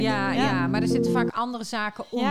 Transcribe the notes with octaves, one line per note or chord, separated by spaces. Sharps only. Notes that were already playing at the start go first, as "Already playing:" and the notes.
Already playing: C3
C4
C4
C3
C3
F3
A#3
F3